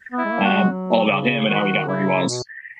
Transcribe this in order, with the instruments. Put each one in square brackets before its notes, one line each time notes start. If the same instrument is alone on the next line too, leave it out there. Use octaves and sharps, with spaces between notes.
[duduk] B3
[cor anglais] E4
[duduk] G#3
A#3
[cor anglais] F#4
[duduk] G#3
F#3
C#3
[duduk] D#3 [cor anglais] F#4
[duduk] E3
D#3
[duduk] C#3 [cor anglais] E4
[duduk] B2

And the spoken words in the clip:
um, all about him and how he got where he was.